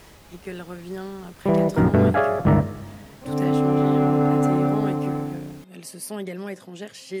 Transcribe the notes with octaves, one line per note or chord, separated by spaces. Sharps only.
E3 G3
A#1 F#2 D#3 A#4
G2 B2 A3
G#4 C#5 D5 E5 F5 G#5
G1 C#2 D#3 D5 E5 A#5
D3 C4